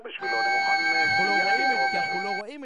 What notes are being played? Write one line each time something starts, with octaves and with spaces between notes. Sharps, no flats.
G5 C#7